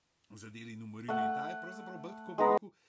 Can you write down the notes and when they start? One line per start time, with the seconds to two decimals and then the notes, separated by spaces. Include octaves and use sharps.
1.08 A3 F#5
2.38 G#3 B3 A#5 B5